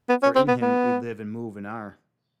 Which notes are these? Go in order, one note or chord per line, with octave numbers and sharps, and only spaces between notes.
B3
C#4
C4
B3
B3